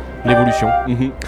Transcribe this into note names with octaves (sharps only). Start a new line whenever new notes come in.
D#5
G4 D5 G5
D#5
F5